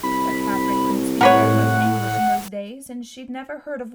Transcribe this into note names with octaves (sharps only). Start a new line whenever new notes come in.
C2 B5
A2 A#4 B4 C#5 F#5